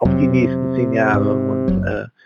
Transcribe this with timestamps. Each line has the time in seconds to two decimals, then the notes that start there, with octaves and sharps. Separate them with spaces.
0.05 F2 C3 F#3
1.14 G#2
1.68 F#1 F#3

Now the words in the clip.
Auf die nächsten zehn Jahre und äh,